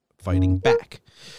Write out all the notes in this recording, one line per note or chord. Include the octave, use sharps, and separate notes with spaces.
F#2
A#4